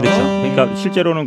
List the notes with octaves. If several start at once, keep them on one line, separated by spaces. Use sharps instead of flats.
G3 G4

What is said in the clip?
그렇죠. 그러니까 네. 실제로는